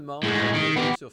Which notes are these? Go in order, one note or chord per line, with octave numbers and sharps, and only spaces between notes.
A2 G#3
D#3
B3 G4